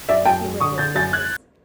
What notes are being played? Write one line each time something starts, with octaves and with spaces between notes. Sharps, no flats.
F#2 D5 E5
F#2 G5 A5
F#2
D3 C#6 D#6
D3 G6 A6
F#2 G6 A6
F#6 G#6